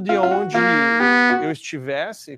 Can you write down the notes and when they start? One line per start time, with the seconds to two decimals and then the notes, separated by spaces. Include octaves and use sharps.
0.09 F4
0.23 F4
0.31 F#4
0.54 A#3 F4
1.00 B3 G4
1.30 F#4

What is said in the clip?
de onde eu estivesse,